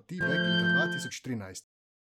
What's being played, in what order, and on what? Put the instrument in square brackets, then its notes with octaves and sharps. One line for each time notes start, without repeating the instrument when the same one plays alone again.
[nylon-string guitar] F3 A3 [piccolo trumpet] G6